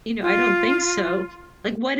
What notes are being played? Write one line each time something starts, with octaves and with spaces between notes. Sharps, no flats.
F4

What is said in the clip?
you know, I don't think so like what